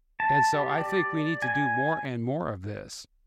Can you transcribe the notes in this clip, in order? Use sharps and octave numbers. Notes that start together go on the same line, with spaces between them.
A5
G4
D5
G#5